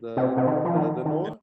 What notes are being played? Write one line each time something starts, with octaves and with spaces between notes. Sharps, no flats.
C3
C3
D#3
F3
D#3
D#3